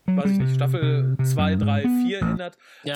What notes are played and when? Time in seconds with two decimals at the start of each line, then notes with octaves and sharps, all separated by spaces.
0.08 F#3
0.25 G3
0.40 C3
0.82 C3
1.19 C3
1.38 F#2
1.62 G#2
1.84 B3
2.21 A1